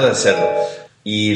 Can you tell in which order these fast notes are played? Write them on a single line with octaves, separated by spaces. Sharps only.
A4 D#5 B4 G#5 D5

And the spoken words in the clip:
de hacerlo y